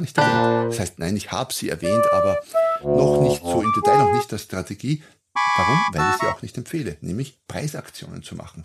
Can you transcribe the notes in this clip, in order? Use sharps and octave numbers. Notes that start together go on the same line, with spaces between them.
A#2 D4 G4 C5 A5 B5 F#6
D5
E5
D2
F2
D6
G#4
G#5 B5 C#6 D6
F#4 A5 E6
E5 A#5 C#6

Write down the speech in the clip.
nicht erwähnt. Das heißt, nein, ich habe sie erwähnt, aber noch nicht so im Detail und nicht als Strategie, Warum? Weil ich sie auch nicht empfehle, nämlich Preisaktionen zu machen.